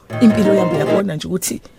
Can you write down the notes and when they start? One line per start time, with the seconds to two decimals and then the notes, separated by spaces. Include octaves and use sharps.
0.10 A2 D#3
0.30 D#2 G#2
0.45 D#4
0.57 C5
0.71 F4 G4
0.86 E3 F3 G#3 A#3 D#4 E4